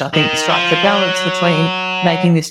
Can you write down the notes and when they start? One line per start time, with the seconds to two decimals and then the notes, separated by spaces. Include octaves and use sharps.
0.14 D#3
0.49 F3
0.84 F#3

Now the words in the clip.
I think strikes a balance between making this